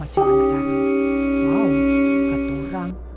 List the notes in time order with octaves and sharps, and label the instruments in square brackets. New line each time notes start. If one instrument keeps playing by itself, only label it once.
[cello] C#4 [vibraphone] D#4 [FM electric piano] G4